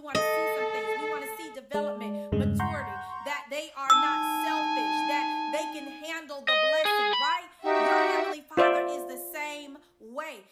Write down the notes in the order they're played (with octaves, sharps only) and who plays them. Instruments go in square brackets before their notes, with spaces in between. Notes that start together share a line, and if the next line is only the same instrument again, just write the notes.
[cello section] A4 [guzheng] D#5
[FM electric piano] G#3 D5 A5
E2 G2 C#3 G#3
F#5 A#5 C6 C#6 G6
[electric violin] D#4 G#5 [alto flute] A5 [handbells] E6
[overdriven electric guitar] D#5
G#4
B5
[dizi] D#4 [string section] F#4 E5 [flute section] G4 F#5 G5
[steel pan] F4 C5 D5 E5